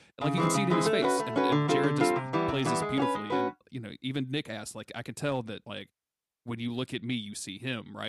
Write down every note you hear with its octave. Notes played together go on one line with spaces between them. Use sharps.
C#3
E3 G#3 C4
C#3
E3 G#3 C4
A3
C#4 F#4 B4
A3
C#4 F#4 B4
D3
G3 C4 F4 A4
D3
G3 C4 F4 A4
C3
E3 G3 B3 E4
C3
E3 G3 B3 E4
G#3
C#4 F#4 B4
G#3
C#4 F#4 B4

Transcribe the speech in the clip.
and like you can see it in his face, and and Jared just plays this beautifully, and you know, even Nick asked, like, I can tell that like when you look at me, you see him, right?